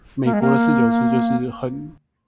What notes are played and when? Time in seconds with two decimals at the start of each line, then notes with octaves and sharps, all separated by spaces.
0.25 A#3
0.33 G#3
0.42 A#3